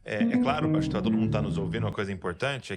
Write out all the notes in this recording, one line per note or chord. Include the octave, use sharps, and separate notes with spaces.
A#3
B3
G1
D#3
C2
F#3
A2
D2
E2
A1
G#1